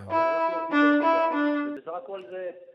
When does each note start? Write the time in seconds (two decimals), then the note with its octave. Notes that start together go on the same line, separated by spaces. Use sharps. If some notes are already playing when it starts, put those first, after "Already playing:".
0.11 E4
0.72 D4
1.03 E4
1.33 D4